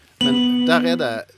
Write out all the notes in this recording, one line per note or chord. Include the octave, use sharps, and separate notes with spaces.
B3 F#7